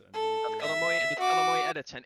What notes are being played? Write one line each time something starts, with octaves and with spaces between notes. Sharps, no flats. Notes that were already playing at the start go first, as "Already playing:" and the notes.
A4
E5
F#4 D6